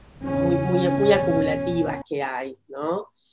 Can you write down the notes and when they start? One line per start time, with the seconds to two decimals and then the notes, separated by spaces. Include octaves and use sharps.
0.25 E2 C#3 C#4
1.05 E2 B2